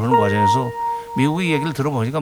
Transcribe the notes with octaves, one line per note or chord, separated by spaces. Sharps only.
A#4 A#5